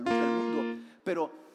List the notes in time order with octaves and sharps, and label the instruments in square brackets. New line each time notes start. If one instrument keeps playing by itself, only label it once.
[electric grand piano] A#3 F4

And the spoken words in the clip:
luz del mundo. Pero